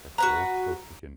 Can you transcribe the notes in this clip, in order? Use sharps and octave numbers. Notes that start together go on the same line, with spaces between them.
F#4 B4 F#5 A#5